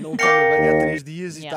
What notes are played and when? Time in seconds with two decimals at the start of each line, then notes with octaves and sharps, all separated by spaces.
0.19 A#4 F5 G5 D6 A#6 C#7
0.57 D#2